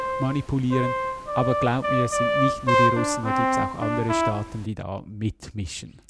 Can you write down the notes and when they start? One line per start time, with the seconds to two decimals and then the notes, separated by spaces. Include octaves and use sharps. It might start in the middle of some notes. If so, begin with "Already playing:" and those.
Already playing: C5
0.71 C5
1.27 D5
1.83 D5
2.12 D5
2.67 C5
2.96 D4
3.24 C4
3.81 D4
4.09 E4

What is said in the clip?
manipulieren. Aber glaub mir, es sind nicht nur die Russen, da gibt es auch andere Staaten, die da mitmischen.